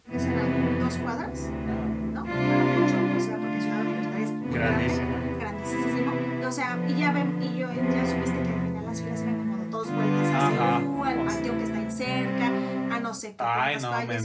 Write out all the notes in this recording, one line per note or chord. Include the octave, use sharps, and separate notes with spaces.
F2 C3 E3 B3
D2 C3 E3
C3 G3 D4 F4
D3 A3 D4 F4
E2 C3 E3 B3
C3 E3 B3 E4
D3 F3 B3
E2 C3 F3 B3
A2 E3 A3
D3 G3 B3 F4
D2 C3 E3 A3 E4
C3 G3 C4